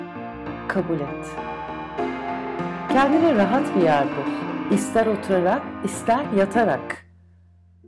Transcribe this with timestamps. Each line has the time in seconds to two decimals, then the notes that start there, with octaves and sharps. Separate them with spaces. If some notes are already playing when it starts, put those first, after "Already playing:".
Already playing: F3 D4 F4
0.15 A#2
0.46 A#1
0.77 F3
1.07 D#3
1.37 D#2
1.68 D#2
1.98 C3 F4 G#4
2.28 C2
2.59 F3
2.89 G#2 D4 F4
3.12 D4 F4
3.20 A#1
3.35 C4 D#4
3.50 D#3
3.58 D4
3.73 D4
3.81 D3 C4 D#4
4.03 D4
4.12 D2
4.26 D4
4.41 F3
4.49 C4 D#4
4.72 G#2 C4
5.02 G#1
5.32 F3
5.63 G#2
5.93 A#1
6.24 F3
6.54 A#2 D4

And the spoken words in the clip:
kabul et. Kendine rahat bir yer bul. İster oturarak, ister yatarak.